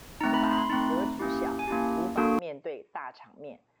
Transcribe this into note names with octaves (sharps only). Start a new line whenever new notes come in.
A3 C4 D#4 A#5
B5
C6
B5
C6
A3 C4 D#4 B5
A#3 C#4 E4 G4
G#5
A#3 C#4 E4 G4 A5
A#3 D4 F#4 A4